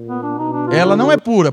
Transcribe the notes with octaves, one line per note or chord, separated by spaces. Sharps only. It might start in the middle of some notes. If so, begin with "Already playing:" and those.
Already playing: A#2
B3
D4
B2 D#4
D4
F4
D3 F4
F#4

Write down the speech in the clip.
Ela não é pura.